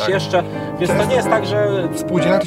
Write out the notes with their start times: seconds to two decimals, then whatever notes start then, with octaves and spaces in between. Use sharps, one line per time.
0.11 G#1
0.53 C4 D4
0.88 G1 C4 F4 G5 A5 E7
1.24 E4 G#4 C5 C#5 F5
1.83 D#4
2.17 C4 D5 D#5 F#5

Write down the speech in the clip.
Tak. jeszcze. Więc to Często- nie jest tak, że W spółdzielniach to